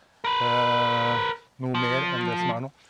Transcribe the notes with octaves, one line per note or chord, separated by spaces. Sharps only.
A#4 B4
F3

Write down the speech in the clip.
noe mer enn det som er nå?